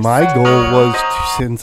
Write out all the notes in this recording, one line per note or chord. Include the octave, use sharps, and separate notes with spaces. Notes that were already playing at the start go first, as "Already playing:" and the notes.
C#5 F#5
A#4 C#5 C#6 D#6 F#7
C5 D#5 A#5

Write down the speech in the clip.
my First, you goal know. was to, since